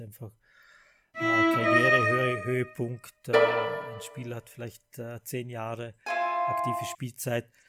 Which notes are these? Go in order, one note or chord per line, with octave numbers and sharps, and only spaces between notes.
E4
D#5
A#4 D5 E5 B5
E4 F4 G#5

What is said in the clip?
einfach äh, Karrierehöhepunkt, äh, ein Spieler hat vielleicht äh, zehn Jahre aktive Spielzeit.